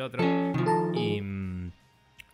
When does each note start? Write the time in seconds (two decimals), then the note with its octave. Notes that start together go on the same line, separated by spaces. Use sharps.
0.19 F3 C#4 A4
0.54 C3 D#3 F3
0.66 A4 A5 A#5
0.96 G#4